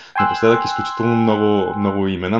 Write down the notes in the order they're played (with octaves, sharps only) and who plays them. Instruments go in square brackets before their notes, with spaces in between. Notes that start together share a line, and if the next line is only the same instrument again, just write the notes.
[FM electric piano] G5 G#5 C6 E6 F#6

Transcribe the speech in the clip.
Напоследък изключително много, много имена.